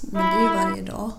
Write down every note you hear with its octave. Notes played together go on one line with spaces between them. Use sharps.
E4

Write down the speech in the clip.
men det är ju varje dag.